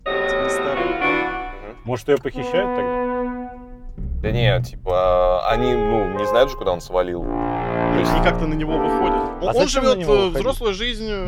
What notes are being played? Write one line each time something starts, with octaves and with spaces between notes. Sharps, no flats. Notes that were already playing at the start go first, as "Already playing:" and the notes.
E2 A2 C3 F#4 C#5 D#5
E3 F4 F#4
E3 B3 D4 F#4
B3
C2
B1 A#2
G#4
C5
A#1
A#3 B3 D4 E4 G4 A4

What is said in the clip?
свои старые дела. Мгм. Может, ее похищают тогда? Да не, типа, они, ну, не знают же, куда он свалил. Нет, есть- они как-то на него выходят. Он, А он живет э, взрослой жизнью.